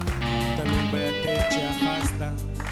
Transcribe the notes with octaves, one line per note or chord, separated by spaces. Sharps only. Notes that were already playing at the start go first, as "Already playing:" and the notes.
A#2
G#3
B4
E5
C#4
C#4